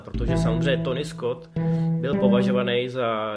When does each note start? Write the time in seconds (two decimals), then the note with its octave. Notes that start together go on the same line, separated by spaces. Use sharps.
0.14 A1
0.28 E3
1.56 E3
2.13 G3